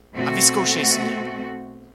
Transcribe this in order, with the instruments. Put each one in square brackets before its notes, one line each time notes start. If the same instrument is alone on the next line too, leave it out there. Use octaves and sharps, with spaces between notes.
[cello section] B2 A3 C4 F#4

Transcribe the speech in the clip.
a vyzkoušej si mě.